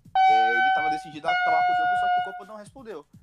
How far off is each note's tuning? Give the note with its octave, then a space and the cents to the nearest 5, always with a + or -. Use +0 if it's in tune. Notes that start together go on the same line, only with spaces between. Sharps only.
F#5 +45
F#5 -45